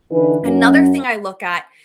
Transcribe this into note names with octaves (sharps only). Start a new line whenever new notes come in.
D3 E3 D#4 B4
F#2 C#4